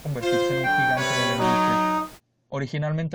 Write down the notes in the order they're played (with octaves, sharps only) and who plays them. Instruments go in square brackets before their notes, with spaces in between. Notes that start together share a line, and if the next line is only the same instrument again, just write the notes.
[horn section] F4 C5
[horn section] D3 F#3 [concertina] G5
[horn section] C3 G3 B4 [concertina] C#5
[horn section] F#3 [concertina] D#4